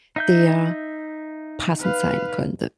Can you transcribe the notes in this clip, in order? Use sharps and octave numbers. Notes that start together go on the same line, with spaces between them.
D#4 E5 G6
B4 F5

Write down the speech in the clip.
der passend sein könnte.